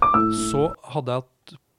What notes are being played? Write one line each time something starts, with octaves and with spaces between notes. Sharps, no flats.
D6
A2 E6
A2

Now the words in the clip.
så hadde jeg hatt